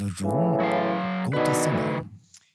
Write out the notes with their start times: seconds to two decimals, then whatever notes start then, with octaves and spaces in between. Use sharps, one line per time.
0.23 A2 C#3 E3
0.60 F#3 F5
1.33 B2 D3 D#3 D#4 B4
1.71 D2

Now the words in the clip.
Warum geht das so lange?